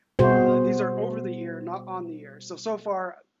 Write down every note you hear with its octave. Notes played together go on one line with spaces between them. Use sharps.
B2 G3 B3 F#4 G#4 C5